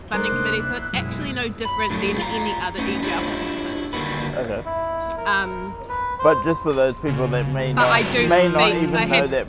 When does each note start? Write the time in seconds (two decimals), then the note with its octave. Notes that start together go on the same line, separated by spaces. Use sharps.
0.13 G3 D#4 A#4 C5 D5 F#6
0.32 C3 A#3 D4
0.59 E4
0.93 F#2 B2 F#3 G#3 E4
1.65 B5
1.90 A2 D#3 F#3 A3
2.18 F4 G4 A#5
2.78 A3 B3 C#4 D#4
3.02 D4 E4 F4 G4 C#5 D#5
3.93 D3 D#3 G3 A#3 F#4 B4
4.65 E4
5.18 A#4
5.89 B4
6.19 C5
7.08 C#3
7.79 F#2 E4 F#4 B4 D5 G5
8.17 F3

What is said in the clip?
funding committee. So it's actually no different than any other EGL participant. Okay. Um, But just for those people that may but not I do may speak, not even I know have that.